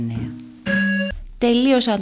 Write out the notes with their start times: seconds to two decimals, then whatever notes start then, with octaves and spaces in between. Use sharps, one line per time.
0.15 B3 D#4
0.67 G3 C#5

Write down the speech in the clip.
νέα. «Τελείωσαν